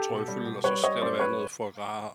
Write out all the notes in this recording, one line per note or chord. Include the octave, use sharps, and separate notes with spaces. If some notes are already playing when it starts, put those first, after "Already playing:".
Already playing: G4 A4
B2
G3
B2
G3 B4 C#5
G3 C#5 D#5
F#2 C5 D5
F#2 B4 C#5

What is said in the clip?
trøffel, og så skal der være noget foie gras.